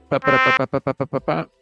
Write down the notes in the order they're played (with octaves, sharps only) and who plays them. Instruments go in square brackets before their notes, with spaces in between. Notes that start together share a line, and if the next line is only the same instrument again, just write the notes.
[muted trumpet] C4